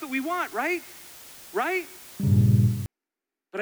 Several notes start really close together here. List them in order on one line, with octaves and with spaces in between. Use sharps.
G3 C#3 G2 A#2